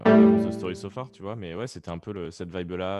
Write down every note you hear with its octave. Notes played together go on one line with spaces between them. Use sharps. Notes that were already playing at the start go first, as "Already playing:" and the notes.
A2 G3